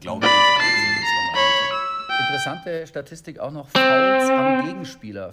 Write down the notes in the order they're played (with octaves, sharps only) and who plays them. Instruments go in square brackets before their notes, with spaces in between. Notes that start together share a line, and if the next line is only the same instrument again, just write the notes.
[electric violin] D5 B5
A5 C7
A#5
C#5 B5
E6
G5
[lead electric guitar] C4